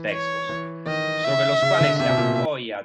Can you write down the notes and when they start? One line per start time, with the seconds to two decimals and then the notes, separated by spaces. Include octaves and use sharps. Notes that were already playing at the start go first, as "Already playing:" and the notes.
Already playing: E3
0.12 C#5
0.49 E3
0.86 D#3 D#5
1.24 E5
1.62 C#3
1.81 D3
1.99 C3 E5
2.09 B2
2.18 A#2